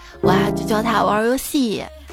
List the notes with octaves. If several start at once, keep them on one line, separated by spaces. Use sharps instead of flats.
C#2 C#3 E3 G3 G4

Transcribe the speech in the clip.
我啊就教他玩游戏，